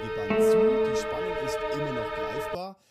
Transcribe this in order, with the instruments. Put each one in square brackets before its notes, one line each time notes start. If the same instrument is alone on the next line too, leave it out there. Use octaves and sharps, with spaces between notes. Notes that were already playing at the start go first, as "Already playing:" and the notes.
Already playing: [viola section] D#4 A4 D#5
[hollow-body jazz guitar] A3